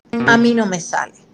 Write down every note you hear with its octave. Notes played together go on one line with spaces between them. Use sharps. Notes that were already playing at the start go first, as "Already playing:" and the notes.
A#3
B2
C#3
A#3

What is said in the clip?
A mí no me sale.